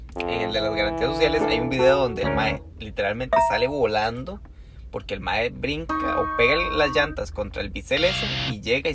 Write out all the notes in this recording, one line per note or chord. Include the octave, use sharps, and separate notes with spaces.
F2
E3 E5
D4 A4 F5
F#4 A4
D2 C#4 A#4
E5 A#5
D#4 C#6
C2 F5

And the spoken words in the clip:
En el de las garantías sociales hay un video donde el mae literalmente sale volando porque el mae brinca o pega las llantas contra el bisel ese y llega y